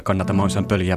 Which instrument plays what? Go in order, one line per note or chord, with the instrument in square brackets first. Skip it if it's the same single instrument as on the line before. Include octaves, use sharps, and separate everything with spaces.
[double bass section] E2 B2 F#3 A3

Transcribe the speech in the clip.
kannalta mahdollisimman pöliä